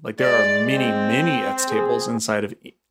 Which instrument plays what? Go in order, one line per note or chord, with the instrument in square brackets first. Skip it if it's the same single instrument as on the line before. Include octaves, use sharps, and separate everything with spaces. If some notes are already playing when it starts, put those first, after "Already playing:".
[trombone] G#3 [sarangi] D5
[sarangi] C4
[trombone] G#4